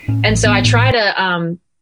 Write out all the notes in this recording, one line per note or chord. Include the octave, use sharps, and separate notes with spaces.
A2 C#4
A1
A1 B3
A2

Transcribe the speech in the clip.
And so I try to, um,